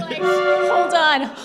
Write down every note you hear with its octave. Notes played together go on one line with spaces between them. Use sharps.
F#4 D5 F5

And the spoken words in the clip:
like, hold on,